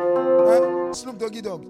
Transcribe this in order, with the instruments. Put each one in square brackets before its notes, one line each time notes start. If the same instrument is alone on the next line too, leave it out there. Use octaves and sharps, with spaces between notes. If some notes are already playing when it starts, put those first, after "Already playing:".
Already playing: [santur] F3 F4
C4
F3
F4